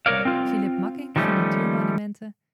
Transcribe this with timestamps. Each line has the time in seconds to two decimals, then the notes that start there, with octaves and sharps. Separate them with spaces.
0.06 C2 A#4 C#5 D5 F5
0.25 C4 F4
1.16 D#3 F3 G3 A3 C#4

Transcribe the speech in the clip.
Philip Makkink van Natuurmonumenten